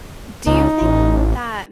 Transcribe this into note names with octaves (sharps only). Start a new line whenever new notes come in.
C#2 D#4
A1